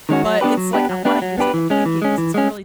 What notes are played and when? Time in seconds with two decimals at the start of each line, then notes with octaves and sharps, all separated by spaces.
0.09 D#3 G#3 C#4 F#4
0.25 F#3
0.41 B3 D4 G4 B4
0.57 F#3
0.73 B3 D4 G4 B4
0.89 F#3
1.05 B3 D4 G4 B4
1.22 F#3
1.38 B3 D4 G4 B4
1.54 E3
1.70 G#3 C#4
1.85 E3
2.02 G#3 C#4
2.18 E3
2.34 G#3 C#4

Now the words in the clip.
But it's like I want to use it in my games, and so I'm really